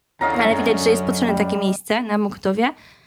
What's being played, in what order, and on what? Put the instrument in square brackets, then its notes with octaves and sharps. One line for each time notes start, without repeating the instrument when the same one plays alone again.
[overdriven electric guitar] E2 [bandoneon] D3 C#4 [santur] D#5 F5 A#5
[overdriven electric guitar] F#2
[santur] G3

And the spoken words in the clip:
Ale widać, że jest potrzebne takie miejsce na Mokotowie.